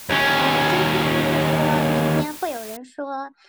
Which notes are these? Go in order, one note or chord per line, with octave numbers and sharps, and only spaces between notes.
D#2 C#4